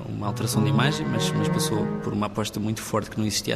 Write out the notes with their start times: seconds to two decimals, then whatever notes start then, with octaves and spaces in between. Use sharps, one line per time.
0.23 B2
0.53 C#3 G#3
0.83 D#3
1.13 F#3
1.43 F3
1.73 G#3